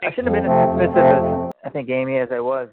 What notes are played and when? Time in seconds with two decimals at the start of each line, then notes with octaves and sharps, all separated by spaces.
0.21 F2
0.45 C3 F3 A3 C4
0.69 F2
0.93 C3 F3 A3 C4
1.16 F2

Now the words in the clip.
I shouldn't have been as dismissive as I think Amy as I was.